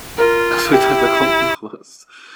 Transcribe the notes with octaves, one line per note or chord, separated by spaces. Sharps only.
F4 A#4
E4 G4